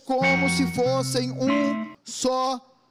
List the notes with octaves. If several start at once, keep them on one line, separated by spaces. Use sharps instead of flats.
F2 F3 F#4 A#4 F#5 G5
C3
A3 D#4 E5 C6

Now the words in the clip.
como se fossem um só